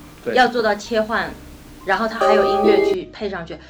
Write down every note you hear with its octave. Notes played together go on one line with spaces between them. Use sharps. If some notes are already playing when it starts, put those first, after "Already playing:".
G4 C#5 D#5 G5 D6 D#6
E4 G4 G#4 C7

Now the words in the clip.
对，要做到切换，然后他还有音乐去配上去。